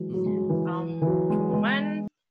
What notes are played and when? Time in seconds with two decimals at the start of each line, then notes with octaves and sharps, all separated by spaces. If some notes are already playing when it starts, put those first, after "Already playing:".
Already playing: E3 F#3 G#3
0.14 F#3
0.26 G#3
0.37 F#3
0.50 E3
1.02 E3
1.07 F#3
1.30 G#3
1.49 B3
1.53 G#3